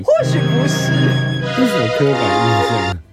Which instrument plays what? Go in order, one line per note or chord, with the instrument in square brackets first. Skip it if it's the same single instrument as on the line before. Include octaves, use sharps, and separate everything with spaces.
[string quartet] F#2 G#6 [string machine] C3 D#3
[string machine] B4 D#5 F5
[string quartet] C#4 F4 G#4 [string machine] F5 A#5 A6